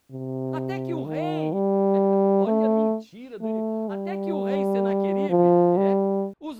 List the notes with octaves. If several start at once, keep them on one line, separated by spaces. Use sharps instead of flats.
C3
D#3
G3
A3
A3
G3
F3
G3